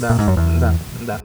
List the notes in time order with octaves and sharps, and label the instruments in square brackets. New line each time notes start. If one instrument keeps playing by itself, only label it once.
[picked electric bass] A#2
G#2
F#2
E2